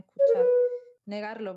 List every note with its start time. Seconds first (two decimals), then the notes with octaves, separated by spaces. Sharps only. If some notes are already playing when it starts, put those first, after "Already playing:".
0.19 C#5
0.28 A#4
0.36 B4